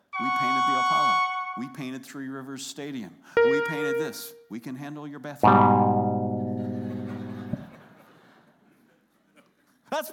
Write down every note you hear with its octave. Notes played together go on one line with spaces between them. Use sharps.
F#5 C#6
A#4
G#2 B2 G3